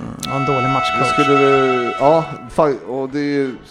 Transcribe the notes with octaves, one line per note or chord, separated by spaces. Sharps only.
E5 F#5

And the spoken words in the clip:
Och en dålig Vi matchcoach. skulle väl, ja, och det